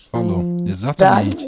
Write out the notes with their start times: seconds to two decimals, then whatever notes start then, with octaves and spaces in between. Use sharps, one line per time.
0.15 F3